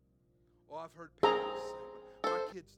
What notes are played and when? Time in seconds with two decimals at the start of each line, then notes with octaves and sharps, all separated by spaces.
1.23 C4 G#4 A#5
2.24 A4 C5